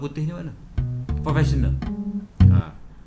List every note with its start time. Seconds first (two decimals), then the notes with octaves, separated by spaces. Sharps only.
0.78 B2
1.09 D2
1.29 C2
1.82 G3 G#3
2.40 F#2 B2